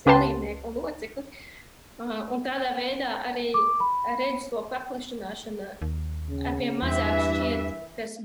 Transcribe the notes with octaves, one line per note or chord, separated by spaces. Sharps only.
C#2 C#4 G4 B4 A5 C6
D6
B5
D#2
C#3
E2 G2 E3 E5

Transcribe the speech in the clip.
dalībnieku un locekli. Eh, un tādā veidā arī redzes to paplašināšana ar vien mazāk šķiet, kas